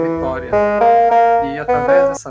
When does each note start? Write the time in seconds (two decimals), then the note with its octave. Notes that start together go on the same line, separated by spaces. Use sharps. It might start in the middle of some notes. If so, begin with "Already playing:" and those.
Already playing: E3
0.52 G#3
0.81 A#3
1.11 A#3
1.68 B3
1.88 C#4